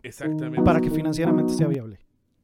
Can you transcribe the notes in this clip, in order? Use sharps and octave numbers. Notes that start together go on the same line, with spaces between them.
D#3
F#3 B3 D#4
D#3
F#3 B3 D#4
E3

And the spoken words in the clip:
Exactamente. Para que financieramente sea viable.